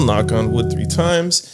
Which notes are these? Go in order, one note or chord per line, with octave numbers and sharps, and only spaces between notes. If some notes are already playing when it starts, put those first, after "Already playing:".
Already playing: F2 C3 D#3
F#3 F#4
F2 C3 D#3 F#3